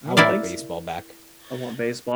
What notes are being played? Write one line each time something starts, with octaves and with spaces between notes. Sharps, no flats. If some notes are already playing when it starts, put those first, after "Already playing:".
E4 A#4 D5 F5